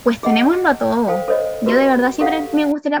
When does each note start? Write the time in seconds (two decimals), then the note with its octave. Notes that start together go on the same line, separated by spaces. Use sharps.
0.23 G#4 D#5 F#5
1.08 A4 C5 F5 G5
1.28 A4 C5 C#5 D#5
1.66 F#4 G4 A#4 B4
2.20 G4 A4 F5 F#5